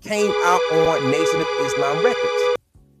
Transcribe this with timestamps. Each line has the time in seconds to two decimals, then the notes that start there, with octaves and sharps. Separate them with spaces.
0.14 G#4 B4 D6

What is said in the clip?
came out on Nation of Islam records?